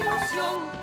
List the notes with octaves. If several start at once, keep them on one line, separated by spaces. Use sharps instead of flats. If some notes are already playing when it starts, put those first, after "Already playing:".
A6
G#5
A6
G5
A6